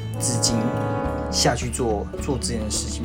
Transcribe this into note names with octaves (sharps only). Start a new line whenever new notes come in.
D3 D#3 G#3 B3 C#4